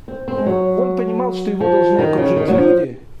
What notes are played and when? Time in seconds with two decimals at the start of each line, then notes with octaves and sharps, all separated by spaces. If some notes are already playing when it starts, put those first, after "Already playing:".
0.08 C4
0.28 C4
0.37 G#3
0.46 F#3
1.61 F3
1.98 D#3
2.17 C#3
2.36 D#3
2.48 F#3
2.55 F3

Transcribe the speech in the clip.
Он понимал, что его должны окружить люди,